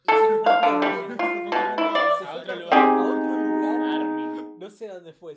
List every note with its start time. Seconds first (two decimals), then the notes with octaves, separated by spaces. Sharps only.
0.08 A4
0.46 F5
0.63 D3
0.82 G3
1.19 F4
1.52 B2
1.78 E4
1.95 D5
2.72 G#3 B3 C4 D#4 G4 G#4